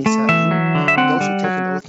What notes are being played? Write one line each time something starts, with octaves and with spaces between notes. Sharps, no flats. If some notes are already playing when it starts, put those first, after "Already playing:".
A3
E3 E5
F#3
D3
E5
C4 F#5
G3
F#3